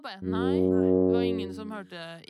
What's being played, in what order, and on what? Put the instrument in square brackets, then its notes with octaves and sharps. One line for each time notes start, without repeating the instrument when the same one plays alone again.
[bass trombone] F#2